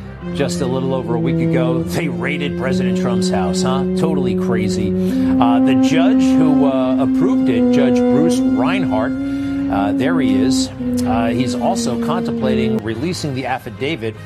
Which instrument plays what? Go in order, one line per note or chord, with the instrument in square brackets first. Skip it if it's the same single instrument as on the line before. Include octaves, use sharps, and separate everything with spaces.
[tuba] F3
E3
F3
F#3
C4
C4
C4
B3
C4
C#4
C4
B3
A#3
A3